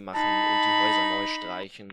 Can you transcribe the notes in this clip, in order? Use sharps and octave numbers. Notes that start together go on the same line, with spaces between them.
D#4 A5 B5